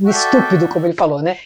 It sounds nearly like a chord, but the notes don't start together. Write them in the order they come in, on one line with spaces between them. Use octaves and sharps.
F#4 E5 G5 A4 D5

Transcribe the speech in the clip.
estúpido, como ele falou, né?